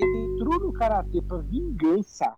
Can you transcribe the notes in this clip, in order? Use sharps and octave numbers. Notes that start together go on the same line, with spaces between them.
G1 F#4